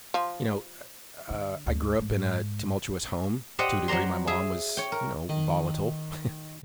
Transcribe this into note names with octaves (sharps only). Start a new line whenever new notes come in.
F3
D3
D2
G#2
G4 C5 D5 D#5 F#5 B5
F#3 C5 D5 A#5 C6
G#4 E5
C#5 G5
A#4
D#3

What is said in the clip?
You know, uh, I grew up in a tumultuous home to a degree. My mom was, you know, volatile,